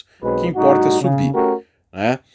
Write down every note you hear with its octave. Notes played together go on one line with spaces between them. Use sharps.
B1 B2 F#3 G#3 C4 B4
A2 G3 D#4 F#4
C#3
A3 C#4 F#4 G4 A#4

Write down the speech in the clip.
O que importa é subir. Né?